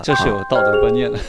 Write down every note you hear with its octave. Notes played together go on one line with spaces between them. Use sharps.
G5 C6 G6
G4 C5 D#5 G5 F6
G#4 F7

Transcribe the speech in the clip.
这是有道德观念的。